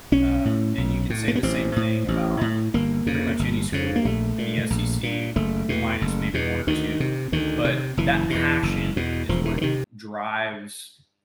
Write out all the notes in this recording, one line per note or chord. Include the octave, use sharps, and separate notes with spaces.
B1 C#4
A2
B1
A2
A#3
B3
A1 C4
A2
A1
A2
G1 A#3
F2 C#3
G1
F2 C#3
A#3
A#1 A3
A#2
A#1
A#2
F#1 A3
E2 B2
F#1
E2 B2
D2 D#3
C3
D2 D#3
C3
F#1 E3
E2 B2
F#1
E2 B2
E1 F3
E3
D3
C3 D#3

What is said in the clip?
um, and you can say the same thing about pretty much any school in the SEC, minus maybe one or two. But that passion is what drives